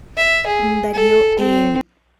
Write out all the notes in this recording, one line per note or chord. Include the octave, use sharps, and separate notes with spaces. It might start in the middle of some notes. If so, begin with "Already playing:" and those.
E5
G#4
A4
C4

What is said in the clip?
Darío, eh,